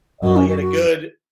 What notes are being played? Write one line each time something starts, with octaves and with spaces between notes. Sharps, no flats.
F#2 F#4
C#4
F#4
F#4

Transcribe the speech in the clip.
Uh, he had a good